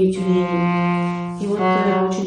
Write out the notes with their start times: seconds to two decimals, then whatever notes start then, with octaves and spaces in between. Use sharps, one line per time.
0.19 F3
1.59 F#3